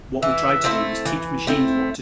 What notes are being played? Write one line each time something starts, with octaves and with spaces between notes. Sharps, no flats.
E3 E5
A3 C4 E4
E3
A3 C4 E4